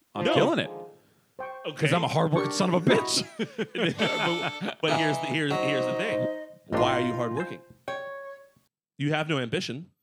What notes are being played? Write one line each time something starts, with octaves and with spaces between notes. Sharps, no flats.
F3
D3 D#3 F3 G#3
C5 G5 C#6
A4 C6 E6
D4 G4 A#4 D5 C#6
E4 F#4 D#5 A#5 B5 C#6
D4 A4
E3 D#4
F#3 D#4 C5 D#5
A1 A2 D4 D#4 F4
C5 G#5
C#5 G5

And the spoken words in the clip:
I'm No. killing it okay. because I'm a hardworking son of a bitch. but, but here's the here's here's the thing. Why are you hardworking? You have no ambition.